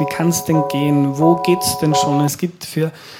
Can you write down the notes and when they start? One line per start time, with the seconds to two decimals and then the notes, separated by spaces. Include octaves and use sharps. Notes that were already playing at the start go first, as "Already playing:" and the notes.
Already playing: G#4 C#5 F#5 B5
0.52 G#4 C#5 F#5 B5
1.21 G#4 C#5 F#5 B5
1.90 G#4 C#5 F#5 B5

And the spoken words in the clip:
Wie kann es denn gehen? Wo geht es denn schon? Es gibt für